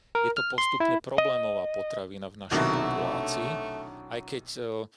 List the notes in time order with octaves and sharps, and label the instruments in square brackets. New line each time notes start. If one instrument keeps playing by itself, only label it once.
[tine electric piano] A#4
F6
C6
E4
[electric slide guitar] D#5
[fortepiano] B1 C3 D#3 [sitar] F#3 D4 E4 [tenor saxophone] A3